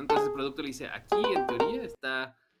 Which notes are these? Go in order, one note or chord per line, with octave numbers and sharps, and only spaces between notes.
A4
G#4
G#4
B4
G4
B4
A#4